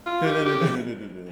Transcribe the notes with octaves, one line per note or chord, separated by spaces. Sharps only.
F4
G4
G4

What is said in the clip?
对对对对对对对对对。